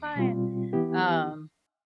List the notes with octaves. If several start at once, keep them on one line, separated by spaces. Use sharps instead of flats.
B2 G3 C4 F4
E3 B3 E4 G4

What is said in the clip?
fine. Um,